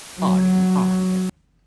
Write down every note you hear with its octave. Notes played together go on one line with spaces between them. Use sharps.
F#3